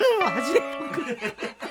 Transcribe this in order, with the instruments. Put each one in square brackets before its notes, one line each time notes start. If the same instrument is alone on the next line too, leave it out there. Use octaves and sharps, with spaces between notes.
[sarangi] C#4 [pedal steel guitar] D5 E5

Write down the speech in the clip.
6